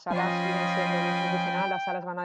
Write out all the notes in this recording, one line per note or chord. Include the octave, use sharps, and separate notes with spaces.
F3 C#4 F4 D#5 G5 G#5 B5